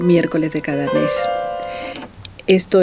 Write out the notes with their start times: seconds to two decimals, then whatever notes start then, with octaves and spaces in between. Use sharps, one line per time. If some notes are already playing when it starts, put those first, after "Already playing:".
Already playing: B4
0.72 B4
0.87 C5
0.95 D5
1.16 F5